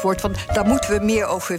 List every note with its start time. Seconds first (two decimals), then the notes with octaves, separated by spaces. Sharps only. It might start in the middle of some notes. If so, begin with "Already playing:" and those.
Already playing: C#5 D#5
0.16 F#2
0.25 G2
0.33 F#2
0.49 F2 D#5 F5
0.60 F#2
0.66 D5 E5
0.71 F2
0.82 F#2
0.93 F2
1.05 F#2
1.10 C#5
1.14 F2 D5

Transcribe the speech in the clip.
wordt. Want daar moeten we meer over